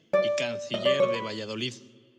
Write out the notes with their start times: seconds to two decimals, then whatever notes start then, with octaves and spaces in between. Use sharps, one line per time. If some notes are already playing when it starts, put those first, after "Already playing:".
0.13 D5
0.74 D#5
0.85 D5
1.00 C#5
1.14 B4